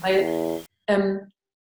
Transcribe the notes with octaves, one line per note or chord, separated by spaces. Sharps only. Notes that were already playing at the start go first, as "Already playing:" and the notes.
E2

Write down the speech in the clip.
Weil ähm,